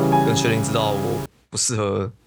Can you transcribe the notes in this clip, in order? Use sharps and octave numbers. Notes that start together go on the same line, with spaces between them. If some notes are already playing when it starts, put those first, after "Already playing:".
Already playing: C#3 E3 G3
G#5